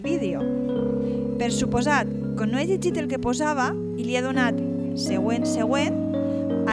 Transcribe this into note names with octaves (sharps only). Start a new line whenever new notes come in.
C#2 C#3 G#3 C#4 C#5
B3 B4
B4
C#2 C#3 G#3 A#4
C#2 C#3 G#3
C#2 C#3 G#3
G#2 F3 B3 G#4
G#2 F3 B3 G#4
G#2 F3 B3 C#4 C#5
G#2 F3 B3 D#4 D#5
D#4 D#5
G#2 F#3 A#3 C#4 D#4 D#5
C#4 C#5
F#3 A#3 C#4 A#4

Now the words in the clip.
vídeo. Per suposat, quan no he llegit el que posava i li he donat següent, següent, a